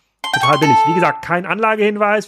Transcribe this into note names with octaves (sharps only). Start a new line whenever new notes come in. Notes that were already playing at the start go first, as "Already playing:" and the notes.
C6
G5
C#6
C6
A4